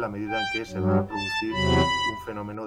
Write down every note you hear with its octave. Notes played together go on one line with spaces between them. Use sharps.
G5
G2 F#3
A5
E2 C3 F#3 B5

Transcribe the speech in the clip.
la medida en que se va a producir un fenómeno